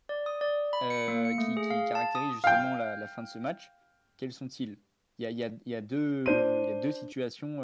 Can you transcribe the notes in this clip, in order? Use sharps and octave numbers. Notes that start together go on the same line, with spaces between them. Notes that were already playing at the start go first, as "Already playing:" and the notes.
D5
D#6
D5
B5
C#7
A#3
C#7
A3
G#4
F5
A5
D#6
F5 G5
D4 C5 D#7